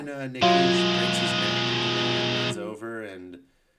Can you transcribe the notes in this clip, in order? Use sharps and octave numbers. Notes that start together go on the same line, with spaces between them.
B2 F#3 G#3 F4